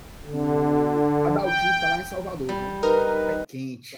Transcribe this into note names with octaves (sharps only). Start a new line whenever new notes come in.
D3
G5
G3
D#4 A#4 B4